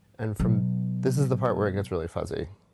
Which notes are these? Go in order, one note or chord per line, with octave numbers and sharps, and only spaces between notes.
B2 F#3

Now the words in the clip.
And from this is the part where it gets really fuzzy.